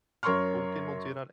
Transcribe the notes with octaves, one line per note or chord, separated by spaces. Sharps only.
F#2 A#4 C#5 C6 C#6 F6